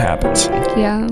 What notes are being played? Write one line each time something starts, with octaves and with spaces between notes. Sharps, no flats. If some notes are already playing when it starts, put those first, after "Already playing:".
Already playing: C5 C#5 F5
E3 G3 A#3 C#5
E4
F4
G4
C5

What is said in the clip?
happens. Yeah.